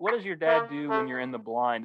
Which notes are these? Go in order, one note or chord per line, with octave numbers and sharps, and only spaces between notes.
A#3
A3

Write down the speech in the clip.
What does your dad do when you're in the blind?